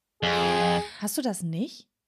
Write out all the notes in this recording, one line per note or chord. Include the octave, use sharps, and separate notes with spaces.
F2 G#4